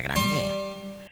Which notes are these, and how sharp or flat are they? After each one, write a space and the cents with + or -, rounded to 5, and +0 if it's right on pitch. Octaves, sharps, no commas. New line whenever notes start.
G3 +0 C6 +30